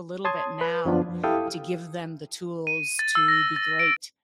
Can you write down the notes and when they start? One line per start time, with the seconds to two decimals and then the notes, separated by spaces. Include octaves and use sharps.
0.24 C#5 A5 C6 D#6 G#6
0.61 B4
0.85 F#2 F3 B3 D4 F4
1.09 F3
1.23 E4 G4 A4 F5 G5 D#6
2.67 D#7
2.99 A6
3.15 E6
3.28 A#6
3.56 A6
3.79 D7